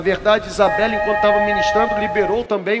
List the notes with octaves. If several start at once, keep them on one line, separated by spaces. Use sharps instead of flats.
D#5 G#5